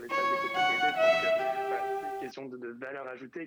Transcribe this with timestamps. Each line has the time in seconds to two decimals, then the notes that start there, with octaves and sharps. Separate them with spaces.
0.11 C#5
0.56 F#5
0.98 E5
1.40 G4